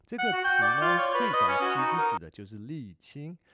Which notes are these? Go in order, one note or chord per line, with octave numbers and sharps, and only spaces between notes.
F#5
F#4
G5
D5
F4
C#5
B4
D#5
C#4
F#4
D#4
A#4